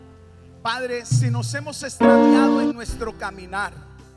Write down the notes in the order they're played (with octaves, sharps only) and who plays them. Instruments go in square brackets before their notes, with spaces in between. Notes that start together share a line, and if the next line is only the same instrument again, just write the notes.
[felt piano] A#3 C#5 [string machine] D4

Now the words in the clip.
Padre, si nos hemos extraviado en nuestro caminar,